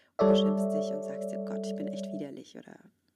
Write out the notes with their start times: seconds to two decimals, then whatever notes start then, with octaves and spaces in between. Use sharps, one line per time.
0.19 G3 A4 C#5 D5 E5